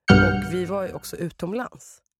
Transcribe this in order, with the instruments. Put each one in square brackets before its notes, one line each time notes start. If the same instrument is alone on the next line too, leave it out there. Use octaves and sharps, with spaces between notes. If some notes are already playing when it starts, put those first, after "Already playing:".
[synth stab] B1 G2 F#5 F6 G6 C#7